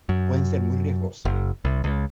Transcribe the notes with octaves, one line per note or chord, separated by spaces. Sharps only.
F#2
F#1
C2
C#2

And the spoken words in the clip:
pueden ser muy riesgosas.